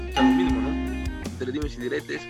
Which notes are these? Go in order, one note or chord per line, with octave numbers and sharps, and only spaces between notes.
C4 G#5